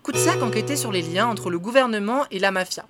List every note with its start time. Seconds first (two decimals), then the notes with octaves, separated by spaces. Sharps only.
0.13 B2 D#4 A4